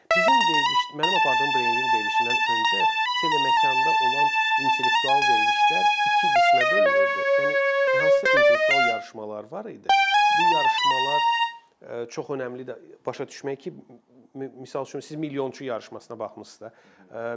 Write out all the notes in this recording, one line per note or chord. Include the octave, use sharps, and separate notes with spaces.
E5
A#5
A#5
A#5
B5
A#5
A5
A5
A#5
A#5
A5
B5
A#5
A5
A5
A#5
G#5
G#5
F5
D#5
C#5
C5
C#5
C5
D5
D#5
F5
G5
G#5
A5
A#5
A5
B5
A#5